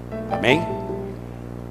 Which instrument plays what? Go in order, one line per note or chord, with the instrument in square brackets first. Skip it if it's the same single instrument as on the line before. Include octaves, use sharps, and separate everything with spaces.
[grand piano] A3 E5
A3 D5 G5
A2 E5 A5
G3
G3